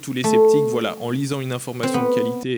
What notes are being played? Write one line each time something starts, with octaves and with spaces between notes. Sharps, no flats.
A3
C4
B3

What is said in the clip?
tous les sceptiques, voilà, en lisant une information de qualité